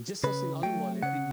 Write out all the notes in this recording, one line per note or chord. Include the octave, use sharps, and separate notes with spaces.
C#3 B4
F#3 A3 G5
C#3 F#5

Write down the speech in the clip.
Jassa Singh Ahluwalia, in the